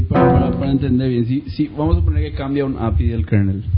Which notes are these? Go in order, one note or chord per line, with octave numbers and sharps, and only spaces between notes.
C3 F3 F#3 B3 C4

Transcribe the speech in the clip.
Para, para, para entender bien. Si, si vamos a suponer que cambia un API del kernel.